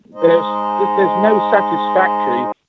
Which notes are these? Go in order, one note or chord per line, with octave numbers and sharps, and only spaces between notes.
G#3 D#4 C5 D#5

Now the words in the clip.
there's there's no satisfactory